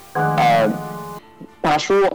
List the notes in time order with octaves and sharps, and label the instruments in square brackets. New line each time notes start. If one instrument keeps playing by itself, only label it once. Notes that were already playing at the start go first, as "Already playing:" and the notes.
[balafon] D#3 [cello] F3 A3 [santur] G#3 D4 [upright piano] F#5 F#6